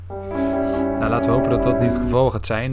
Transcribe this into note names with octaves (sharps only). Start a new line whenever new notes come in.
G3
C#4 E4
G3
C#4 E4
G3
C#4 E4
G3
C#4 E4
B2